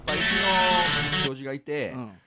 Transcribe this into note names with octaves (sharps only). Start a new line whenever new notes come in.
F#3
A3
F#3
A3
F#3
A3
F#3
D3
F#3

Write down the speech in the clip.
パリピの教授がいて、うん。